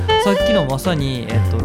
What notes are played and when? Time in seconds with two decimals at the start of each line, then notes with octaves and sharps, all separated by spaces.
0.08 A4
0.22 B4
0.36 D5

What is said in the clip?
さっきのまさに、えっと、うん。